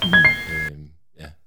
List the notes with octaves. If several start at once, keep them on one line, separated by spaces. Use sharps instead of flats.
G7
G#6
C7